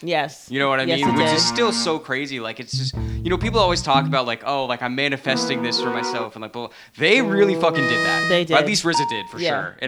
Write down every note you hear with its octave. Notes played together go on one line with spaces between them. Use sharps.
A#2 A#5
C3
D1 C2 A2
G1
B1
D#3 C4
E3 A#3 B3
B3 F#4 A#4 B4
E3
D#5
A#5